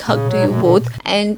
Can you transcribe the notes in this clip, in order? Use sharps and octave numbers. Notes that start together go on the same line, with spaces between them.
A#2 C#3
B2 F#3
F#2
D3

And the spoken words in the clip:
hug to you both. And